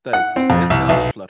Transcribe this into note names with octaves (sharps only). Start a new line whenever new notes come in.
F#5
C4
F2
C2
B1